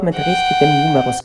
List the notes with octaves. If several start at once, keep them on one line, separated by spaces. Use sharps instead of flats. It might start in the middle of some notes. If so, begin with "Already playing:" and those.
F#5 G5